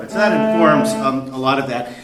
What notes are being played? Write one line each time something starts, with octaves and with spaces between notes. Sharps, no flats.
A3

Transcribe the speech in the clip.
And so that informs um, a lot of that.